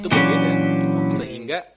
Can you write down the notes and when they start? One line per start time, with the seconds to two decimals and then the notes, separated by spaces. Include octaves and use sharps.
0.11 A#2 E3 F#3 C#4 D4 G4